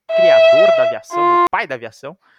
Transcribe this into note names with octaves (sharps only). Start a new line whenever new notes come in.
E5
F4